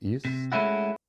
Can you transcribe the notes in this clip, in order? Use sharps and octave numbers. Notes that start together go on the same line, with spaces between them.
C3
G#3 A3 C#4 E4 F#4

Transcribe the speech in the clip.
ist,